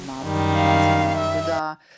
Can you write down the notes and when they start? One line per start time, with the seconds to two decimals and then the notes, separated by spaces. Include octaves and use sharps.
0.24 F#2 D#3 G3
0.55 F5
1.16 E5